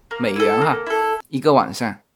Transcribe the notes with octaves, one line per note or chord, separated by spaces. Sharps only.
A#3
E4 A4
A#3
E4 A4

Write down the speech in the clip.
美元哈一个晚上。